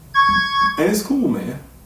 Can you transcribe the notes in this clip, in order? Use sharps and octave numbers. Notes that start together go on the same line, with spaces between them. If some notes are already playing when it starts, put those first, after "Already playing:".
C#6 G#6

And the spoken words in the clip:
And it's cool, man.